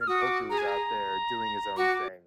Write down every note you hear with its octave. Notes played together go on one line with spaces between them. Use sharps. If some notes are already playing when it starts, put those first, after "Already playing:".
F6
F#4 D#6
D6
G#4 A#5
G#5
A#5
F#4 D6